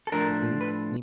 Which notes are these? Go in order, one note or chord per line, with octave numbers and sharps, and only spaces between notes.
A4
A2 F3 A3 D4 A#4
B4